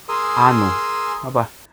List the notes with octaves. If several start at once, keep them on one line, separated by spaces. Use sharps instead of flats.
G#4 A#4 G#5 C6 D#6 E6